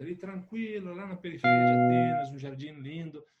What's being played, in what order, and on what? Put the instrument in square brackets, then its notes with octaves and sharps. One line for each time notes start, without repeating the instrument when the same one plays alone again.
[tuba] B2 [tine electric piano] F5